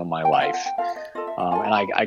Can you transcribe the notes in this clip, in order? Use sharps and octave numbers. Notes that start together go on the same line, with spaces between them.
G5
F#5
F4 A4 F5
F#5
G5
F4 A4 F5
D#5
F4 A4 D#5
E5
F#5
F4 A4 G#5
A#5
B5